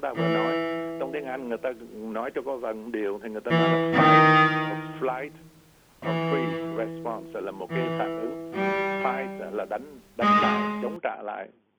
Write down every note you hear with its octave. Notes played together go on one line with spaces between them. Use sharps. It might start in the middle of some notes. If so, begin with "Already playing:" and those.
E3
E3
D#3
E3
E3
G3
G#3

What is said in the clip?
ta vừa nói. Trong tiếng Anh người ta nói cho có vần điều thì người ta nói là fight or flight or freeze response là một cái phản ứng fight là đánh đánh lại chống trả lại